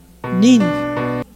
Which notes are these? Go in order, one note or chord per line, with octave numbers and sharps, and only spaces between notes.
B2
D4
B2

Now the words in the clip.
Nínive.